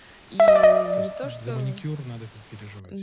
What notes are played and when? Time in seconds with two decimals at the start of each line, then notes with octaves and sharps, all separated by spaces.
0.40 E5
0.48 D#5
0.56 D5
0.64 D#5